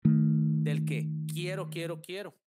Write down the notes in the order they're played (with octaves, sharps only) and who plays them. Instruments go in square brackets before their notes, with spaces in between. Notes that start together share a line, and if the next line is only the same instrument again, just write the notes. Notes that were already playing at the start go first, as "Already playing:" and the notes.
[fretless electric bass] D#3 A3